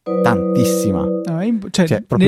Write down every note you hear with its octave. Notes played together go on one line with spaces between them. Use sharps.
F#3 E4 B4 C5 D5 D#6